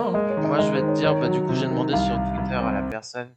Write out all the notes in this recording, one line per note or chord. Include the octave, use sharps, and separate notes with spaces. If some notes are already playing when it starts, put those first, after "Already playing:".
Already playing: A#3
G#3 D#5
C#5
D#3
D#5
G#3 D#5
C5
D#3
C#5
D#3 C#5
F#3
C3
D#3
C2 F5
C2
C2
C4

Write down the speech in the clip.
hein. Moi, je vais te dire, bah, du coup, j'ai demandé sur Twitter à la personne